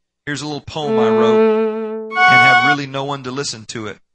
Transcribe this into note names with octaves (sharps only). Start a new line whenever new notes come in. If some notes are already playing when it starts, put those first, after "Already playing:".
A3
F#5 C#6